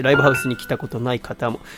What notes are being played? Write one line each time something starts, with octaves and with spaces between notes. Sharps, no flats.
F6
F#6
E7